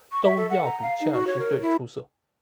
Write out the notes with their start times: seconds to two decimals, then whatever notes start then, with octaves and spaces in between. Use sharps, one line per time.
0.12 C#6
0.24 E5
0.37 A4
0.50 F#5
0.64 A#5
0.82 F5
1.01 D#4
1.13 F#4
1.27 C#5
1.39 A#4
1.62 E4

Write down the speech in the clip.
都要比切尔西队出色。